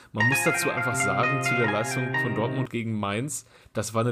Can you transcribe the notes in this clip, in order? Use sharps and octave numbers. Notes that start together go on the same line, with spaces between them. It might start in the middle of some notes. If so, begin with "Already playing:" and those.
A#5
F3 G#5
F5
G5
F3
F5
C3
F5
F3 D#5
F5
F3
A#5
G#5
C3
G5
D#3 A#5
C3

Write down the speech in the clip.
Man muss dazu einfach sagen, zu der Leistung von Dortmund gegen Mainz, das war eine